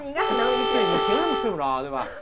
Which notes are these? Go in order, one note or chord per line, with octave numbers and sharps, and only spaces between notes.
G4 A4